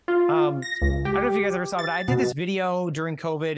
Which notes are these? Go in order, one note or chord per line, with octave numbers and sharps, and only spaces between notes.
F4
A#6
C#2
G4
A6
B2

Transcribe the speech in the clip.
Um, I don't know if you guys ever saw, but I did this video during COVID